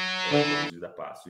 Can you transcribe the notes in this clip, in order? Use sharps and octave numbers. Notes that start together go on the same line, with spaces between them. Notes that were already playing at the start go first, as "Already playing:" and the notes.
Already playing: F#3
D3 E3